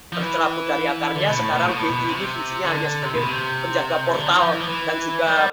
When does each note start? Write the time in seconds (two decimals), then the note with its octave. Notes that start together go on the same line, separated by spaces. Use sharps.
0.12 F3
0.21 E3
1.15 D3
1.27 B2
1.39 A2
1.52 B2
1.64 A2
1.71 B2
1.77 A2
1.89 B2
2.08 C3
2.64 D3
3.02 C3
3.15 B2
3.27 C3
4.14 D3
4.27 E3
4.40 F3
4.51 E3
4.60 F3
4.67 E3
5.26 G3